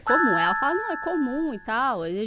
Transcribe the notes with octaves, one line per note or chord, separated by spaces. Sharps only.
A5 E6 F#6 G#6 A6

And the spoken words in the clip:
comum. Ela fala, não, é comum e tal. A